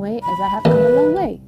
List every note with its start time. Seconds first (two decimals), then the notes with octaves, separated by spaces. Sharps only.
0.23 B5
0.65 A1 B4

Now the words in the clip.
way as I have come a long way.